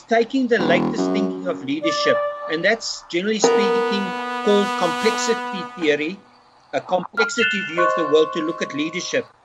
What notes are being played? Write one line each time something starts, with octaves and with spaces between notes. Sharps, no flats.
E1
F#2
D5
B3 A#4
F6
F#6 A6 C7 E7 F7 G7
C5 D#5 C6 C#6 F#6